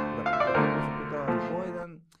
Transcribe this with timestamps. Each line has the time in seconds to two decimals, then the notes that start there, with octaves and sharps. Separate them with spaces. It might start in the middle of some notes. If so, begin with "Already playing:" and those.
Already playing: D2 D3 A3 C5
0.26 F5
0.33 E5
0.40 D5
0.47 C5
0.54 D2 D3 A3 A#4
1.28 A#2 F3 A3